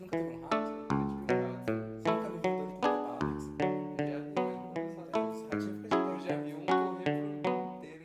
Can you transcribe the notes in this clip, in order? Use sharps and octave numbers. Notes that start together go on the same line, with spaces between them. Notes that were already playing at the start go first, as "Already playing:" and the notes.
E3
A3 D4 A4
C#2
B2 F#3
A2
E3 A3 E4
F#3
B3 D4 G#4
D2
D3 F#3
D3
F#3 B3
E3
A3 E4
G#2
F#3 C#4 E4 G#4
D3
F#3 C#4 F#4
D3
F#3 B3